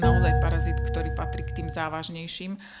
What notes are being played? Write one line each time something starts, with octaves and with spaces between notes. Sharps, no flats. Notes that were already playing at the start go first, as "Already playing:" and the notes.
C2 G2 A#2 A#4 F#5 G#6